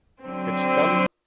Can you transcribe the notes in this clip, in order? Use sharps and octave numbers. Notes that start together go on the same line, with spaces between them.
D3 F#3 C4